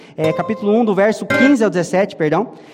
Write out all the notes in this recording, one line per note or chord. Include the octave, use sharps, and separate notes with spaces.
C5
C#4 D4 G4 C5